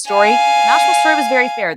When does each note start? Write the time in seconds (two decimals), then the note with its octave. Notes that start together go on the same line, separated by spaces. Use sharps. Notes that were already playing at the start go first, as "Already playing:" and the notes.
0.12 F5 G#5